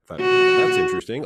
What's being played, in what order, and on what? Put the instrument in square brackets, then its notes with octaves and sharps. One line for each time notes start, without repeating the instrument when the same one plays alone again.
[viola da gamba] F#4